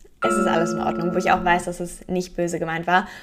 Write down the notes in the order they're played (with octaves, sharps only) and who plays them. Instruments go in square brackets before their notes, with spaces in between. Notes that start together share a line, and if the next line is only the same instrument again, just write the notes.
[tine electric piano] A3 F4 C#5 E6 F6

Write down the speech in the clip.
es ist alles in Ordnung, wo ich auch weiß, dass es nicht böse gemeint war.